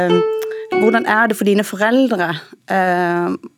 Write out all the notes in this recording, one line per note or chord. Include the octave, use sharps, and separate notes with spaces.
A4
F#4